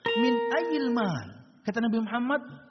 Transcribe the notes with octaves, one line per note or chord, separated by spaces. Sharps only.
A#4 A#5